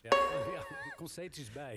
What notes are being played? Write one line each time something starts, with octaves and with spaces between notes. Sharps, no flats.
C#5